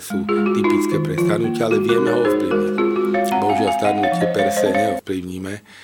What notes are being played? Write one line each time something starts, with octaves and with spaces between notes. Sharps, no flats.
G#3
F4 G#4
G#3
F#4
D#4 F4
D#3
F3 F4
A#3
G#3 F#4
F#4 A#4
D#4
A#4 C#5
D#4 G#4 C5
G#3 F#4 A#4
C4 F4 G#4
F#4
G#3
C#5 F5
C4 F#5 A#5
F5 G#5
C4
F5 G#5
D#4 D#5 F#5
C#5 F5
F3
C5 D#5
G#3 C#5 F5
C5 D#5
C4
C#5 F5